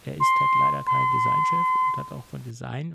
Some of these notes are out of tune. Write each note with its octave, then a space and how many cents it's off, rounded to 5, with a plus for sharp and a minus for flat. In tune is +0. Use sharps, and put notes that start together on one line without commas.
C6 +5
C6 -35